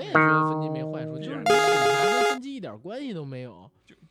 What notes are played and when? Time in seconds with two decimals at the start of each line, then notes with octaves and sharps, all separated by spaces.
0.15 D#3
1.46 G#4 F5